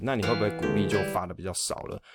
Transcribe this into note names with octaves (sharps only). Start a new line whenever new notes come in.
E3 B3 F5
D3 G#3 A3 G4
G3 E4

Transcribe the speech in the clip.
那你会不会股利就发的比较少了？